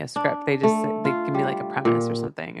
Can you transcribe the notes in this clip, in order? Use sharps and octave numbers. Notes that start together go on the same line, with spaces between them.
D4
A3
F4
G3
A#2